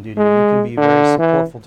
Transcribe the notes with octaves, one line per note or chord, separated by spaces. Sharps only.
G#3
D3
E3